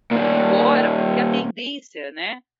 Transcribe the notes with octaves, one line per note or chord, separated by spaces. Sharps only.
A#2 D#3